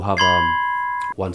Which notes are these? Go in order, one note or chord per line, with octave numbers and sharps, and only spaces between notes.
B5 C6 G#6 C7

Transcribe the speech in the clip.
have um, one